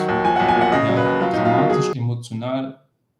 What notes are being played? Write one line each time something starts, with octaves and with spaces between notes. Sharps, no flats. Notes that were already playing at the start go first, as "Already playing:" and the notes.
Already playing: D#3 F#3 F#5
D#2
F3 G#5
F#5
B1
G#5
A#2
F#5
C#3 D#5
F#3
B4
D#2
F#3 F4
D#4
B1
F4
B2 A#4
F#3 G#4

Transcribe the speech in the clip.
so ja dramatisch emotional